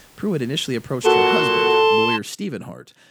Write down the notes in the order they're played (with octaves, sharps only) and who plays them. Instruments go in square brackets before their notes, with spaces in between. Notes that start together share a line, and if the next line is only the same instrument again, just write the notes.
[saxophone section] A#2 F#4 [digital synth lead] A4 [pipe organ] A5 C6